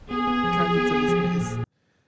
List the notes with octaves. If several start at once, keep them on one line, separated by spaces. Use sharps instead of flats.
B3 G#4
B3
F3
F3
B3
B3
F3
F3
A#2